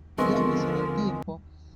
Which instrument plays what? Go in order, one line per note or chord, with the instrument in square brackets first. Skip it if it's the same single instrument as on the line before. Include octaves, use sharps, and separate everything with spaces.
[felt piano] G#1 B3 [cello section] D3 F3 [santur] G#3 C#6 E6 [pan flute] A#4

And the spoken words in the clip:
viajes en el tiempo